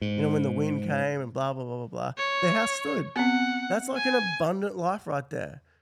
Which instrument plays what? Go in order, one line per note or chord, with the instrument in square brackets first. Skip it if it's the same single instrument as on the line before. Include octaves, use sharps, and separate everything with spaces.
[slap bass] G#2
[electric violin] C#5
[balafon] B3 C4 [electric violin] F#5
[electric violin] G#5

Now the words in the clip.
You know, when the wind came and blah, blah, blah, blah, blah, the house stood. That's like an abundant life right there.